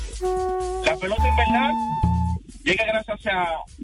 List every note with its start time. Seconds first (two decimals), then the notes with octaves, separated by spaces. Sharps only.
0.21 F#4
1.18 D2 A5
1.49 A#3
2.03 E2 A#2 F3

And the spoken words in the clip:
la pelota invernal llega gracias a